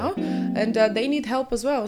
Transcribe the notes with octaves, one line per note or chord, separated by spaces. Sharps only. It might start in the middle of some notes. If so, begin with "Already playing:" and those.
F#3 A#3 C4 D#4 F4 G4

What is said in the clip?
know, and uh, they need help as well.